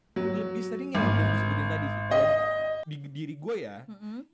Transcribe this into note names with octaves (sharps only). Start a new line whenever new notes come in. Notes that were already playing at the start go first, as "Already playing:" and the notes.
F#3
G#1
D#5